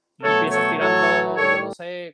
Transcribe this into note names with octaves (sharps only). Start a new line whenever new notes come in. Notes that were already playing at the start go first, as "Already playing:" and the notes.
B2 F#3 A3 A4 C#5
A4 C#5
A2 F#3 A3 A4 C#5
A2 G3 A4 C#5